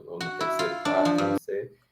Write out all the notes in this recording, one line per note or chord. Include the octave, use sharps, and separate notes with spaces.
F#4
E4
F4
D4
F3
G2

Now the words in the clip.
ou no terceiro quarto, não sei.